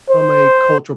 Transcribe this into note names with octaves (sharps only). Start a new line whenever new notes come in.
C5